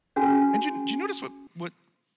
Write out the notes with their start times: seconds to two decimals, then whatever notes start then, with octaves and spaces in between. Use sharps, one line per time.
0.16 C#4 F#4 G#4 G#5